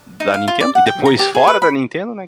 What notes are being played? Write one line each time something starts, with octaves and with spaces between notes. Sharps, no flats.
D#4
F5
F4
D5
F#5
G5
A#5
G4
G#4
B4
B5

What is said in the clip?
da Nintendo. E depois fora da Nintendo, né?